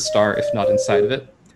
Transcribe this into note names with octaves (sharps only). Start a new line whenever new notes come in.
D#5
D5
C5
G#4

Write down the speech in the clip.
star, if not inside of it.